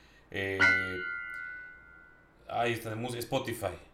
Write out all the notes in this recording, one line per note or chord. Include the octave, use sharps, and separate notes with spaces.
F6 F#6 B6 C7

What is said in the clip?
eh, ahí está Spotify,